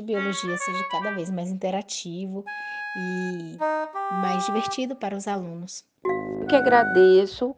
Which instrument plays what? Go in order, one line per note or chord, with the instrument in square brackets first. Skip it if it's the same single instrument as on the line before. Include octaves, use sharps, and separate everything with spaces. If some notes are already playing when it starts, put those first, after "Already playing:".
[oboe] C#4
C#5
D5
C#5
C#5
B5
G4
[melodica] G#5
D#4
G4
[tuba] G#1 [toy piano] F#4 F5
[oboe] F#5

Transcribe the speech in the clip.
biologia seja cada vez mais interativo e mais divertido para os alunos. Eu que agradeço,